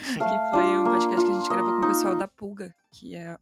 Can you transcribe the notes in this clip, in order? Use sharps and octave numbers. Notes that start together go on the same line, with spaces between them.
A3 F5
D4 F4
A#3
F4
A#3 D#5
D#4